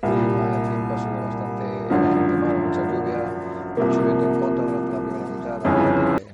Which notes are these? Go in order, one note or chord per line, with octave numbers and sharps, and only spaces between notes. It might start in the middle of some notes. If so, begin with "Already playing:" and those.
C2 A#2 G3
G#1 F#2 D3 F3
C2 C3 F3 A#3
G1 F2 C#3 E3